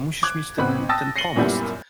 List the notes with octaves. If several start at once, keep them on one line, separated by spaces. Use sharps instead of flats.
D6 F#6 G#6
A1 B3 C4 B5 F#6
G5 A5 D#6 E6 A6 A#6
A#6 C7 C#7 D#7 F#7 G7
F#2 A#2 G3 B3 E4 G6